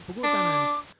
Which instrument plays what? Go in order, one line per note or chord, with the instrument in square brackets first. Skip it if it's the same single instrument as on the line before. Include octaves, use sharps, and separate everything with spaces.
[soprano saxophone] D4 [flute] D6